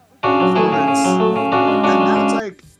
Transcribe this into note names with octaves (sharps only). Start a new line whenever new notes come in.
C#3 D4 F#4
F#3
A3 E4 G#4
C#3
C#3
F#3
A3
C#3
C#3 D4 F#4
G#3
C#3 D4 F#4
G#3
C#3